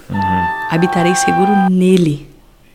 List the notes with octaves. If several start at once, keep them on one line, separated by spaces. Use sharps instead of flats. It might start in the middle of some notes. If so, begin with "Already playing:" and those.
A3 D#4 G4 A5
C4 F#4 G5
G3 B3